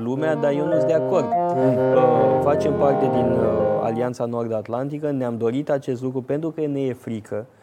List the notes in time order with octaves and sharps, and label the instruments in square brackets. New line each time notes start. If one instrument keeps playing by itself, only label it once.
[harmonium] C3
A#3
F3
[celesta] C5
[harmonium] C3 [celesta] D#5
[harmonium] C3
A#3
[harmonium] F3 [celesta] F5
[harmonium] C3
[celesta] D#5
[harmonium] C3
[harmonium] D#3 [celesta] C5
[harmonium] C3
[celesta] C5
[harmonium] F2
[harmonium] G#3 [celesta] D#5
[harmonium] D#3
[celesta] F5
[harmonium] C3
[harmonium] F2 [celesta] D#5
[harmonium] G#3 [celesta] C5
[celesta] D#5
[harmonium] D#3
[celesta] C5